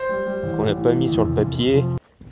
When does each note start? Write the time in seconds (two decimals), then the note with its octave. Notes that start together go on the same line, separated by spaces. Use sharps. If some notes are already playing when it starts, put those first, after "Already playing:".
Already playing: C5
0.09 G3
0.26 G3
0.43 A1
0.59 A1
0.75 A2
0.91 E3
1.08 E2
1.24 F1
1.40 F1
1.57 F1
1.73 F3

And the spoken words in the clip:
qu'on n'a pas mis sur le papier,